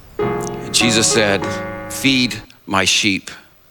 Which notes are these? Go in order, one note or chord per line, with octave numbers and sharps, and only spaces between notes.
C2 A#2 F3 G#3 G#4
D#2 D#3 F#3 F#4
G#4
G#2 F#3